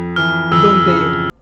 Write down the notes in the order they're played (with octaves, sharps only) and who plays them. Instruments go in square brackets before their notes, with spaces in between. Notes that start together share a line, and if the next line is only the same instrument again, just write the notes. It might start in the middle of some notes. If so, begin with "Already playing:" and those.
Already playing: [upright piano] F2
[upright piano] E3 [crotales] F6
[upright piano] F2 [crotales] E6
[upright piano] C#3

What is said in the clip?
donde